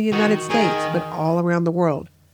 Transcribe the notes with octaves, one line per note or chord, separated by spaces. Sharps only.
D#3 F#4
D#3 G#4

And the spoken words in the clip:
United States, but all around the world.